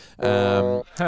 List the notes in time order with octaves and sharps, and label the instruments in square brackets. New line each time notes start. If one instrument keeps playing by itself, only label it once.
[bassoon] B2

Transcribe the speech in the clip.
Um,